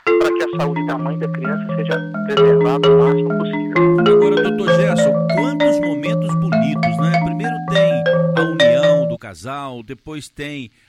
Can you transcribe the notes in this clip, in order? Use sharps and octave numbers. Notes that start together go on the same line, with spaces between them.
F4 A4
F4
E3
D4
E3
E3
G#3
E3
D4 B4
G#3
E3 G#4
D4
E3 G#4
D4
G#3
D4
E3 F4
A3
G#4
D4
B4
A3
E3 C5
A3
D5
E3
E5
D4
D4 D5
D4
E3
E3
A3 E5
E3
F5
E3
F5
D4
B3
E3
D5
B3
C5
E3
E4 B4
E3 D5
E3 D5